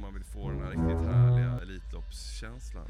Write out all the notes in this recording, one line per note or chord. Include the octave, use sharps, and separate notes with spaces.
C#2
E2
B2